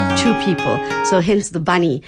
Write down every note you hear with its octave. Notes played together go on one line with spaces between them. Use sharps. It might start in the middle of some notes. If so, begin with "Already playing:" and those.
Already playing: C#4 D#4
G4
G#4
G#4
A#4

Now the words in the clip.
to people. So hence the bunny.